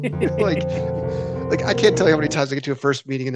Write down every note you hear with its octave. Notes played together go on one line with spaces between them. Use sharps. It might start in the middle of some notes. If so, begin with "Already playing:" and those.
Already playing: D3 B3
F2
F2
B2 A3
C2
C2 C4
B3
B2 A#3
E4
C2 D#4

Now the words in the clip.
like, like I can't tell you how many times I get to a first meeting and